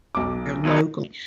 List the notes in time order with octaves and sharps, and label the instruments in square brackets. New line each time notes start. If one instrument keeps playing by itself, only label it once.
[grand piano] B1 D6
[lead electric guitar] E2 F#3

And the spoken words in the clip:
locally